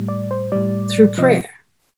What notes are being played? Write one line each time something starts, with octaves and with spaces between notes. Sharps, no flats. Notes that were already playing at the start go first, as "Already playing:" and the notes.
Already playing: A2 G3
D5
C5
A2 G3 D5
C3 F3 D#5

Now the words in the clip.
through prayer